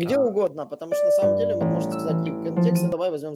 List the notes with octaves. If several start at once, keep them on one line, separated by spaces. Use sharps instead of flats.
D5
G2
A1
E6
E3
D7
F3
D#7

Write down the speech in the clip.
Где угодно, потому что на самом деле вот можно сказать и в контексте, давай возьмем